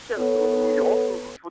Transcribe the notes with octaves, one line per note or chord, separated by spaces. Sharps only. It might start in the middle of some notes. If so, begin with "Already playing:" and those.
B3 A4 C#5